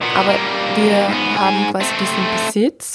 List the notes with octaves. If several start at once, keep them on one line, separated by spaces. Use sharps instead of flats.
A#2 B3
G3 A#3
G#2 B3
G#2 G#5
A3 C4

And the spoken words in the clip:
Aber wir haben quasi diesen Besitz,